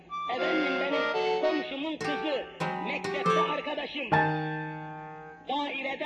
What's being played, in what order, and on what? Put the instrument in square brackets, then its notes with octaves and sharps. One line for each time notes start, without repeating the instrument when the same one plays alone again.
[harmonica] D6
F#3 C4 F5
D4 A#4 D#5
F#3 A4 F#5
F#4 D#5
[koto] F#4 G4 [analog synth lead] A4
[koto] F#3 G#3 C4 [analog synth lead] B5
[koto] F#4 [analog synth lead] G4
[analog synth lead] F3 [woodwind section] A4 D6 [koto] C5 C#5
[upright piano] D#3 G#5 A5 A6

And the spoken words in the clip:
efendim benim komşumun kızı mektepte arkadaşım dairede